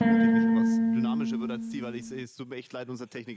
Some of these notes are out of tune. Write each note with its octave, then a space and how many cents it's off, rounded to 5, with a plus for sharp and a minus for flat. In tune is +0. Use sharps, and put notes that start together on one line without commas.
A#3 -45